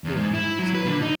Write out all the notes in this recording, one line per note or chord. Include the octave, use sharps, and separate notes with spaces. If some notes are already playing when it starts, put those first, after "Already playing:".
E2
G#2
E4
F#3
B4
D3
D#4